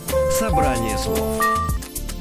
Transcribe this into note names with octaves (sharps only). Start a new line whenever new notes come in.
C5
C4 G5
A3
D6 A#6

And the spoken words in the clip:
«Собрание слов».